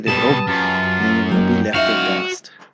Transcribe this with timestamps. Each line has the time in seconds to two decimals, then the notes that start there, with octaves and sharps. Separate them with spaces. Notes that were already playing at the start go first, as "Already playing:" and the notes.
0.08 B2 G3 G4 B4 A5 D#6
0.47 F#2 F4
1.31 F#3 A#3 D#4 G5
1.75 F#2 D#4 F#4 E5 F5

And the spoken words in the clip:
that rope. And then you're going to be left embarrassed.